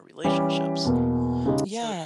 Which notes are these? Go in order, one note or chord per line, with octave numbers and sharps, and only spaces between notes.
E3 G3 C#4 G4
E2 B2 A#3
C#3 G#3 D#4 G4